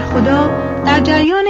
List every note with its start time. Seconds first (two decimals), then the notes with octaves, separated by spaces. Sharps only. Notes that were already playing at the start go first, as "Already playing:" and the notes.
Already playing: F1 D#5
0.12 F2 C#3 F3
0.36 C#5
0.46 F1 D#5
0.59 D#5
0.71 C#5
0.82 F2 C#3 F3
0.94 C#5
1.10 D#5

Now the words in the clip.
خدا در جریان